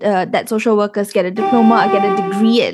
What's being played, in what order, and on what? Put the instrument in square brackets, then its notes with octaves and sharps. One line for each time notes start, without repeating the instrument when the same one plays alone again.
[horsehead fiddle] G4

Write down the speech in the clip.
uh, that social workers get a diploma or get a degree at